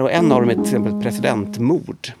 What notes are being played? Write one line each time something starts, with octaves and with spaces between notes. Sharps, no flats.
A3
G#3
F#3
G#3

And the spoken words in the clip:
Och en av dem är till exempel ett presidentmord.